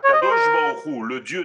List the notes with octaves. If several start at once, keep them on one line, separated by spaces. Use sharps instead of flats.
C#5
D#5
C5
A#4